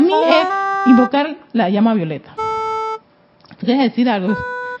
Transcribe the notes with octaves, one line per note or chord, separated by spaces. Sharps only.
D#4
E4
F4
F#4
G4
A4
B4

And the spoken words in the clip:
mí es invocar la llama violeta. ¿Quieres decir algo?